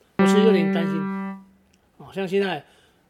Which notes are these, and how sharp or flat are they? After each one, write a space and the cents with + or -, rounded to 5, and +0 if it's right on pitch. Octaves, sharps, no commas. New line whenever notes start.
G3 -20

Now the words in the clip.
我其实有点担心。哦，像现在，